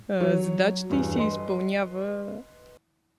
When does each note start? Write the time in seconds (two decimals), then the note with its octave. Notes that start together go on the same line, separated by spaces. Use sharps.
0.20 F#3 C#5
0.90 E2 G2
1.15 B4 D#5 C6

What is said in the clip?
а, задачата и си изпълнява